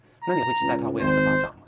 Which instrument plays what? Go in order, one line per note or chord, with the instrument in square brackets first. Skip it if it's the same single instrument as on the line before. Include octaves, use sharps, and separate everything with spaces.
[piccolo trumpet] A#5
[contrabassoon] C#2
[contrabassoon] G#1 [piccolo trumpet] C5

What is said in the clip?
那你会期待他未来的发展吗？